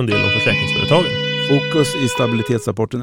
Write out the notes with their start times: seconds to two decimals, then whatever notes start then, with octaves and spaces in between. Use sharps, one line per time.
0.11 D3 B4 D#5
0.49 D3 G#3 C4
2.15 G#4 B5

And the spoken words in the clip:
en del om försäkringsföretagen. Fokus i stabilitetsrapporten